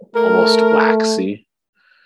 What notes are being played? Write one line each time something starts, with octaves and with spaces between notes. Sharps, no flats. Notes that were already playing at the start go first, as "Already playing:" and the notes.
A3 A#4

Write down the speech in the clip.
almost waxy